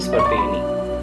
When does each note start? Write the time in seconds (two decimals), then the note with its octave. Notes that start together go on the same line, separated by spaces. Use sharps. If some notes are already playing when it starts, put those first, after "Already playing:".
0.13 D#5
0.19 C#6
0.26 D5
0.32 C6
0.38 B5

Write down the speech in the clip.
seperti ini.